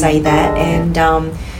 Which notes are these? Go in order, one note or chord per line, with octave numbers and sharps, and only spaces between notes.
D3 G3 G#3 A5 E6 A#6